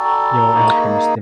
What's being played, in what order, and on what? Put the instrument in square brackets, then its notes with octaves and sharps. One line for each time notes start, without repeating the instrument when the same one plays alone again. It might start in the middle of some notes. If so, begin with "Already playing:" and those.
Already playing: [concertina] F#4 A4 D5 [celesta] G5 G#5 A#5
[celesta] B5
A#5
[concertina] A#3 D#4 G#4 [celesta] A#5